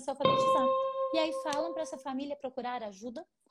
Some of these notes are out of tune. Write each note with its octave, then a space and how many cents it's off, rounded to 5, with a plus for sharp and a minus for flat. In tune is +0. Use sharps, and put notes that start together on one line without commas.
C5 +20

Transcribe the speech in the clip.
se alfabetizar. E aí falam para essa família procurar ajuda